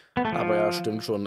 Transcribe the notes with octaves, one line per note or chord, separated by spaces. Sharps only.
B3
A3
F3